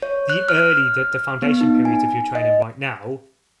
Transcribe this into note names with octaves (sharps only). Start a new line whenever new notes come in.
C#5
F#6
F6
B3
D#4
G#5
D#5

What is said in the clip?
the early, the, the foundation periods of your training right now